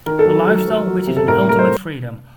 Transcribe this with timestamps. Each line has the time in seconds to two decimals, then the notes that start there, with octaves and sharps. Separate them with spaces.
0.06 D#3 A#4
0.19 A4
0.25 F#3
0.45 F#3 A4
0.67 F#3
0.87 F#3
1.07 C3
1.17 A4
1.27 A2 A#4
1.48 A3 A#4
1.59 C5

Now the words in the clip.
A lifestyle which is an ultimate freedom.